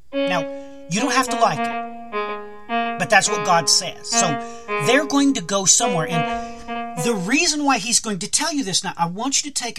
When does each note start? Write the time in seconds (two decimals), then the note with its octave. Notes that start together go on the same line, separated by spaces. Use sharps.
0.13 C#4
0.99 B3
1.27 A#3
1.56 A#3
2.13 G#3
2.69 A#3
3.26 G#3
4.12 A#3
4.69 G#3
5.82 B3
6.11 A#3
6.68 A#3
6.97 B3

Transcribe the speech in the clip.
Now, you don't have to like it, but that's what God says. So they're going to go somewhere. And the reason why He's going to tell you this now, I want you to take